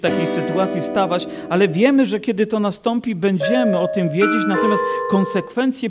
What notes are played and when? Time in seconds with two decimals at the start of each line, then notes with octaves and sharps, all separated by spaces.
0.07 D#3 G3 B3 D4 E4
3.40 C#5 D#5 G#6
4.21 D#4 E6 F#6 D7
4.54 G#4 A#4 B4 C6 A6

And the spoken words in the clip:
takiej sytuacji wstawać, ale wiemy, że kiedy to nastąpi, będziemy o tym wiedzieć, natomiast konsekwencje